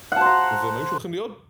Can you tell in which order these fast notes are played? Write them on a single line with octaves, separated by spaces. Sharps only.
F#5 A5 C5 A#5